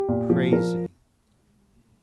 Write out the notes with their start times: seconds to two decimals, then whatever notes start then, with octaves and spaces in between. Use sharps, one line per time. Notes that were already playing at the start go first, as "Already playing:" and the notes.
Already playing: G4
0.08 A#2
0.30 F3
0.52 F3 A#4